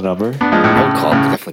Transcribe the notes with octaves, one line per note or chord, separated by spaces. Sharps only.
B3 D4
F3 G#3
A2
A2 C#3
A2 C#3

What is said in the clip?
number? I would call definitely